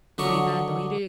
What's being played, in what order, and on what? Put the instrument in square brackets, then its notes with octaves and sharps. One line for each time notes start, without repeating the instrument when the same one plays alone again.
[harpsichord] D3 F#3 D4 D#5 E5 C#6